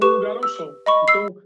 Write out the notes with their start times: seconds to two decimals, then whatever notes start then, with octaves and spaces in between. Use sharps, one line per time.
0.02 G4 B4 C#6 E7
0.43 E6
0.86 D#5 B5 C#6
1.08 E6 C7